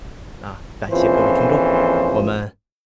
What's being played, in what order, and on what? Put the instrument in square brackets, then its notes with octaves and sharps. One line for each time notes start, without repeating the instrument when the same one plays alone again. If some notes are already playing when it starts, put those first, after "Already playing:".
[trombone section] A#1 F2 E3 F3 C#4 C5